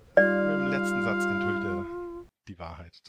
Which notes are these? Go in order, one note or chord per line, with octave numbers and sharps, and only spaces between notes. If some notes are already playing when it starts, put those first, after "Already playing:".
G3 D#4 F4 D5 F5